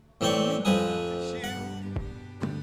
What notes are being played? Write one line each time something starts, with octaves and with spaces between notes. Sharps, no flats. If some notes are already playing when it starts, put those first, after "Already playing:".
A2 E3 C4 D5 G5 C#6
F2 C4 B4 G#5 D#6
F#5